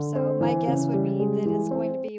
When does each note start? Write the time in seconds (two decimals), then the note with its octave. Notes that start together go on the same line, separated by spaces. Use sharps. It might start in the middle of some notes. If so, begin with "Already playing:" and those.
Already playing: D3
0.15 C4
0.41 E3
0.67 C#3
0.93 G3
1.19 G#3
1.45 E3
1.71 C4